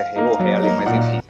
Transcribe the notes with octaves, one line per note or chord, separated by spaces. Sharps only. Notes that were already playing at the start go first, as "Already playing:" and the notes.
Already playing: F5
A#3 D#4
F#3
A#3 D#4
A#2 F#5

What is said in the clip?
é Hale ou Halle, mas enfim.